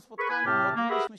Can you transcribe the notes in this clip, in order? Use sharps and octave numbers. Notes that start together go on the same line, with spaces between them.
G#4 A#4 B4 B5 C#6
E4 B4 G#5
A2 C3 C4 G4 A5 F6
A#3
G4 G#4 A#4 B4 E5 F#5